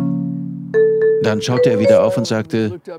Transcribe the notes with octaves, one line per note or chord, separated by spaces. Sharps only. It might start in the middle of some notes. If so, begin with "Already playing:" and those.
Already playing: C#3 F3 A#3 C#4
A4
A4
B4
C#5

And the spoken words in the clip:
Dann schaute er wieder auf und sagte,